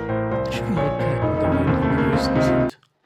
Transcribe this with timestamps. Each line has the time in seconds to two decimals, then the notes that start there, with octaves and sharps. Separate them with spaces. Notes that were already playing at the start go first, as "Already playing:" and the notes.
Already playing: A1 A#4
0.09 A2 C5
0.31 C2 C5
0.54 A#2
0.77 A#1 C#5
0.99 A#2 C5
1.22 F1 D#4
1.37 D#4
1.44 F2 D#3
1.52 C#4
1.67 D#2 C4
1.82 A3
1.90 C#3
1.98 A#3
2.13 C#2 C4
2.24 C4
2.35 C3 D#3 D#4
2.47 F4